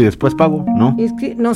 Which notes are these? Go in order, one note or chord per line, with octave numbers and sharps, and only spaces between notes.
D#4
F#3
A#3